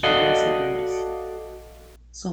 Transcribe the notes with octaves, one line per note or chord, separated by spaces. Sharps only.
F#4 A4 D5 D#5 F5 F#5